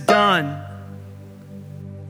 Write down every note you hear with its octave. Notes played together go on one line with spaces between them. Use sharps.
D#5 F5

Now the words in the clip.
done.